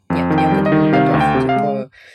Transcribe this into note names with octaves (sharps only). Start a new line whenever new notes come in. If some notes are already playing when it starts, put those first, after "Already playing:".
F2
D#3
G5
G3
D#5
D#3
C3 F5
D2
G5
C3
F5
G#3